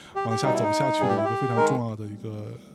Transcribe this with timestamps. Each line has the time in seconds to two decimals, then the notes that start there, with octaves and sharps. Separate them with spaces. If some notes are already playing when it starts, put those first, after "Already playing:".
0.16 G4
0.30 G4
0.43 B2 G3 D#4
0.54 E4
0.63 D#4
1.00 G2 G3 G#4
1.09 G4
1.17 E4
1.24 G4
1.56 D#3 G#3 A#4